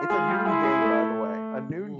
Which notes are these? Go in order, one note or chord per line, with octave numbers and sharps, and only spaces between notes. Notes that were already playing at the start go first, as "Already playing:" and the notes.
Already playing: F4
G#3 G#4
G3 G4
G#3 E4 G#4
G#3 G#4
A3 A4